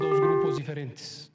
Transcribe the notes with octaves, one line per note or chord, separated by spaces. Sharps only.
G4
G4
F4